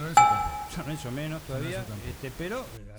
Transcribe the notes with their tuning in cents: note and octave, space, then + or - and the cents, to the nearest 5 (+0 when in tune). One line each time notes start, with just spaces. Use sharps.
G#5 +0 E6 +0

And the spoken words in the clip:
Lorenzo tampoco. San Lorenzo menos San todavía, Lorenzo tampoco. este, pero eh,